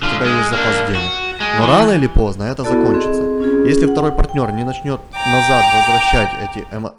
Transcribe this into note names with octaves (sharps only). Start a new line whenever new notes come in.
D3 F4
G#3
A#3 D4
F#4
G#3
E3
B3 E4 F#4 A4 D5 A5
C4 G#4 D#5
C#4 F4 G#4
F#5
G5
G5 A#5 D6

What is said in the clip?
у тебя есть запас денег. Но рано или поздно это закончится. Если второй партнер не начнет назад возвращать эти эмо-